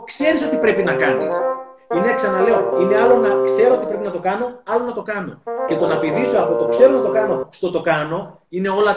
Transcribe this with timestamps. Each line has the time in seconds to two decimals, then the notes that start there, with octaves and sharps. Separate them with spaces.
0.20 F3
0.41 D#3
0.63 A#2
0.85 C3
1.07 C3
1.19 D#3
1.29 F3
1.40 C4
1.90 A#3
1.95 C4
2.39 A#3
2.50 G3
2.61 A#2
2.72 C3
3.71 D#3
3.85 D#3
3.93 F3
5.47 A#3
5.58 C4
5.68 A#2
5.80 G2
5.91 A#2
6.07 A#2
6.12 G2
6.35 A#2
6.68 A#2
6.79 C3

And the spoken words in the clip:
ξέρεις ότι πρέπει να κάνεις. Είναι, ξαναλέω, είναι άλλο να ξέρω ότι πρέπει να το κάνω, άλλο να το κάνω. Και το να πηδήσω από το ξέρω να το κάνω στο το κάνω είναι όλα